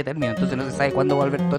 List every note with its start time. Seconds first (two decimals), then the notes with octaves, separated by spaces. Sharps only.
0.22 D#5
0.37 F#3
0.49 A4
0.60 C#3
0.73 D#2
0.91 F#4
1.09 F#5
1.21 E3
1.39 F3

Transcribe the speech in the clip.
de término, entonces no se sabe cuándo va a volver toda